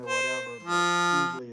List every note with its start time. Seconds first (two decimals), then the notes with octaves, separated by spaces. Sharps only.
0.06 C5
0.63 F3